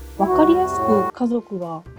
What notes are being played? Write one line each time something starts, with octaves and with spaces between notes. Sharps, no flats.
E4
D2 F#4
G3
C3
A2
G3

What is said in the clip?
分かりやすく家族が